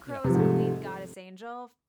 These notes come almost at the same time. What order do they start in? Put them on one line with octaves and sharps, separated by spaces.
C3 F3 G#2 A3